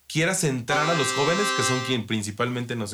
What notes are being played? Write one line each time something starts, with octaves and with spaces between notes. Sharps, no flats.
C4 G4